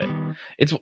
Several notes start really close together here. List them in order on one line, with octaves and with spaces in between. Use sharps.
G3 B3 D#3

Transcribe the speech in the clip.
it. It's